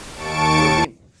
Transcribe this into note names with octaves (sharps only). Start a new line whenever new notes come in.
D#2 A5 C#6 D7